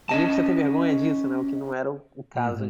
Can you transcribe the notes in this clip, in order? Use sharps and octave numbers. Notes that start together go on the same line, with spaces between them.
C#4 D#5 A5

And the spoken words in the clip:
Ninguém precisa ter vergonha disso, né? O que não era o, caso uhum.